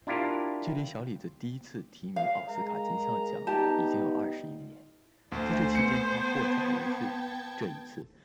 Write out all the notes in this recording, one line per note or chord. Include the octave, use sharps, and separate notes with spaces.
D4 E4 F4 G4 A#4
F5
G#3 G#4 A#4 A#5
G3 B3 D#4 G4 A5
D2 A3 C5 G#5
B3 C#7
G5 A5 G#6